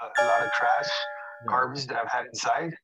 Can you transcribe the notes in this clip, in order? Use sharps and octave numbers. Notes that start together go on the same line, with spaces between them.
D5 G#5 F6 G#6 A6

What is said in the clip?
a lot of trash, yeah. garbage that I've had inside.